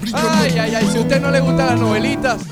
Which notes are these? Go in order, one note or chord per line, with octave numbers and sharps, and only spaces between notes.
E2
E2
D4
E2
B3
E2
E4
A2
D2
D2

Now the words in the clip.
Ay, ay, ay, si a usted no le gustan las novelitas,